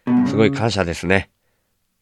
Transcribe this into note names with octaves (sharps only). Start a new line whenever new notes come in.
B2
G2
C#3